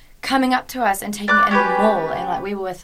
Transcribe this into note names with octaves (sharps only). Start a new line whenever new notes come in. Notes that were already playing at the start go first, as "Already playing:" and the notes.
D5 D6 F#6
C#4 G4 B4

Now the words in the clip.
coming up to us and taking it in the mall, and like we were with